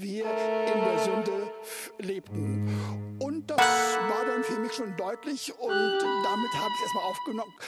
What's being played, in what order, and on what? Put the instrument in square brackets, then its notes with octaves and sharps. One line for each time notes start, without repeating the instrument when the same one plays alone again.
[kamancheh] A3 A#4
[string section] G#2
[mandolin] A#3 F#6 [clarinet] A4 [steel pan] F#5 [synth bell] A#5 B5 B6
[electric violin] G4 F#6
B5